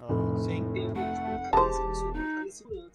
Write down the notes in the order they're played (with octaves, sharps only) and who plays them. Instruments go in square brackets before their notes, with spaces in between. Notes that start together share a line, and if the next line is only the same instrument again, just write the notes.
[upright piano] F1 [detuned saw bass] A2
[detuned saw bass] A3 [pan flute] F#5
[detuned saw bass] E1 [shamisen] G#3 C5 [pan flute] G4 [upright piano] A5
[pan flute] D#4